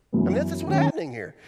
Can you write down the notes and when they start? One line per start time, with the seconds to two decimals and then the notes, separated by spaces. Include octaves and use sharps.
0.13 F#2 E3 B3
0.67 D#3 F#3 C#4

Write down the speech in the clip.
I mean, that's, that's what's happening here.